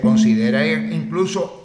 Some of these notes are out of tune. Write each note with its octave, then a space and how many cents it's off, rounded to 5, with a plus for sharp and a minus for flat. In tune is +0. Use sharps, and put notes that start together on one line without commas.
A3 -15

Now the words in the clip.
considera incluso